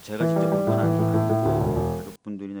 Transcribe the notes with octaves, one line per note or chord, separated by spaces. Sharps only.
E3
G3
G3
A2
E3
A2
A2
A2
D2
E1
E1